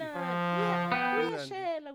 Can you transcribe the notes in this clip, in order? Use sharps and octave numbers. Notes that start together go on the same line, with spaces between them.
F3
B3 G5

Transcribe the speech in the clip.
you. Kumnandi. Uya- Ah, Uyashela